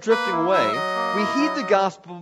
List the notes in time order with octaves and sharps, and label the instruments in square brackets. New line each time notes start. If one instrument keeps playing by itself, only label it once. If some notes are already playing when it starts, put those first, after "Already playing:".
[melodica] A#3 [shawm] B4
[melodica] E4
[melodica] F#3 [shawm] E5
[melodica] F#3 [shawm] D#5
[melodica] A#3
E4
F#3
F#3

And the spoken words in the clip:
drifting away, we heed the gospel